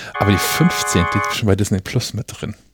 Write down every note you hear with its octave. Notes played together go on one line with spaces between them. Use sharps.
G#4 D5 F#5 C6 C#6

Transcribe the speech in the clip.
aber die 15. gibt es schon bei Disney Plus mit drin.